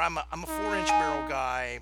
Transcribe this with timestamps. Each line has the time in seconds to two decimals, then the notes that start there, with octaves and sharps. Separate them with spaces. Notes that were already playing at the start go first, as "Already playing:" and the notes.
0.48 D#4
0.89 G#5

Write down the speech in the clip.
I'm a, I'm a four-inch barrel guy